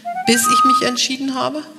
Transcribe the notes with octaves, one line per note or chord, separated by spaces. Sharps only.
F5
F#5
G5
G6
D#6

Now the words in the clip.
bis ich mich entschieden habe.